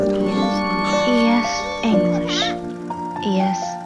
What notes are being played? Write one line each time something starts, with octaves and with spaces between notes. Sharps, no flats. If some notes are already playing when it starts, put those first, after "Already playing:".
D4 C#6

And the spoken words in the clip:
，E S English，E S